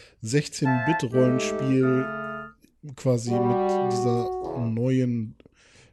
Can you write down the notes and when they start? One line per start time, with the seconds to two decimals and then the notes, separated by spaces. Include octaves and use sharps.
0.64 C5 E5 F5 A5
1.12 G#3 A3 D#4 G4 A4
1.80 C#3 A3 A4 D#6 F6
3.29 G3 F#4
4.41 E2 C#3